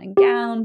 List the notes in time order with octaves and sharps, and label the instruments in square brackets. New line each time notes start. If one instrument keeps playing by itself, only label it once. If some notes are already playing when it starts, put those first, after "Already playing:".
[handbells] G4